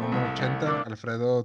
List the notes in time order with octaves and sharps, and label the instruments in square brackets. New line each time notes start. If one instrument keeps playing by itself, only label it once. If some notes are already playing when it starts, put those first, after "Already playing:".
Already playing: [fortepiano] F2 [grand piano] A3 C4
[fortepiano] C2
C2
[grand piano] A#3 D4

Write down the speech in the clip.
1,80. Alfredo,